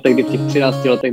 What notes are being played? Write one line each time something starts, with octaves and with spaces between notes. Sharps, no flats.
C#4 D#4
C#3 D#4
D#4
C#4
G#4
F4 C#5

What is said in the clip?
tehdy v těch 13 letech,